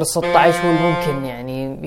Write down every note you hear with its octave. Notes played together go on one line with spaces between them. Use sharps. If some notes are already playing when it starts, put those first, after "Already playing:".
F3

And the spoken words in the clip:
ال 16 هو الممكن يعني